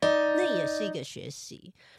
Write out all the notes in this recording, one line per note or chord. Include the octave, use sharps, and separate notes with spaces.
D#4 D5